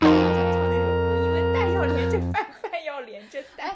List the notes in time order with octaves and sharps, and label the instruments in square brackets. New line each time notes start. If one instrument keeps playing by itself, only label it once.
[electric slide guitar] F2 [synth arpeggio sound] D#4 F#4 C5 [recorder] A#4